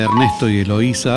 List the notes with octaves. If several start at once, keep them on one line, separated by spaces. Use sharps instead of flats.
B5
C#6
A5
G#5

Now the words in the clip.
Ernesto y Eloísa